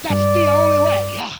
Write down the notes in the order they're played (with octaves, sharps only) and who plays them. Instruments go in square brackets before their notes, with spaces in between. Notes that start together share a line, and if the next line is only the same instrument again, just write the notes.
[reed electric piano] G2 [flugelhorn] D5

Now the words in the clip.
that's the only way.